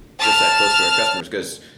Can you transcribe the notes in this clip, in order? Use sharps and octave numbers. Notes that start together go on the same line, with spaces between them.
A5 F6